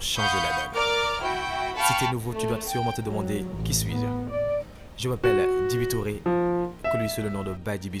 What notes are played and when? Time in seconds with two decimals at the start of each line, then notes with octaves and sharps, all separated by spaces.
0.17 F5 F#5 B5 C#6 D#6 G6
0.75 A#4 D5 D6 F6
1.22 E4 F#4 G5
1.77 F5 G5 A5 B5 C#6 F6
2.30 A3
2.68 G5
3.06 F#3
3.53 A1
3.91 B3
4.30 D5
5.24 F#4
6.26 F3
6.84 E5